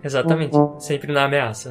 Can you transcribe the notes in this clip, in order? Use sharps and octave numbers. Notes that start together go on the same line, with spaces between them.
E3
D3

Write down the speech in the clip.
Exatamente. Sempre na ameaça.